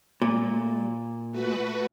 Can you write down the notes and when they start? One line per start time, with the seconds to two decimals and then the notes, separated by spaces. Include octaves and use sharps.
0.22 A#2
1.32 A3 F#4 B4